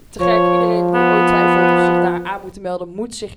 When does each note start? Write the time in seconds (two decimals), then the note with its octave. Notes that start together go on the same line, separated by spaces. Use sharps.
0.20 F3 C#5
0.95 B3